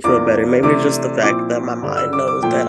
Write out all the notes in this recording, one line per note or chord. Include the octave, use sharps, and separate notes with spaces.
E2 E3 A#3 D4 F4 D6
C3 E3 A3 D4 D6
A#2 F3 C4 E4 D6
G2 D3 G3
E6
D6
D6
A#2 F3 A3 G5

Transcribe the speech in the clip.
feel better. Maybe it's just the fact that my mind knows that